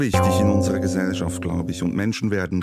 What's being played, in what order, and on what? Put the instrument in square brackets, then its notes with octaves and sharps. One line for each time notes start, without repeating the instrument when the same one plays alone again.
[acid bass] F#2 [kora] C4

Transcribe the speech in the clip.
wichtig in unserer Gesellschaft, glaube ich. Und Menschen werden